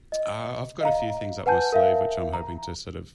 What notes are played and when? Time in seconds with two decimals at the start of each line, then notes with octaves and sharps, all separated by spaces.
0.12 D#5
0.81 D#5 F5 A#5
1.46 B4 F#5 G#5 A5 G6
1.72 A#4 E5 F5
2.33 A#5